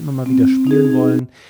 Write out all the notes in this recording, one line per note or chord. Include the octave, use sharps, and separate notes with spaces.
C4
D#4 G#4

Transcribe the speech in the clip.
immer mal wieder spielen wollen.